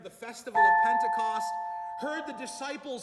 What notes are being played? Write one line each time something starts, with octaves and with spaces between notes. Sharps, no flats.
F5 A5 A#5 A6